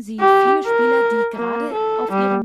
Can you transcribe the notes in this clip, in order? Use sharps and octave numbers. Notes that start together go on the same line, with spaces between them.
G4
A#4
A#3
A4
G3